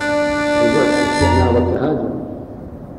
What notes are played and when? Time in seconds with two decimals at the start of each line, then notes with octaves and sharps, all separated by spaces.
0.01 D4 D5 F#6
1.21 F2 A#5